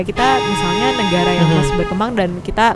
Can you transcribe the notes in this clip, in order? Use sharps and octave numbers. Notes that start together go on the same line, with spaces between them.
D#4 G#4 A#5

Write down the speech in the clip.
kita misalnya negara yang Mhm. masih berkembang dan kita